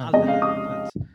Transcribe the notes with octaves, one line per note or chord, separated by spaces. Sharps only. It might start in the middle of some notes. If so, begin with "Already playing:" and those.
F2 C#3 G#3 D#5
F5
D#6